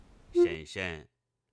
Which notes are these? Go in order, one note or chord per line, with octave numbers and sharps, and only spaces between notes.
F4